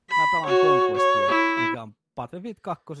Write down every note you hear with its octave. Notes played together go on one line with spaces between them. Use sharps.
B5
F#4 C#5
C#5
E4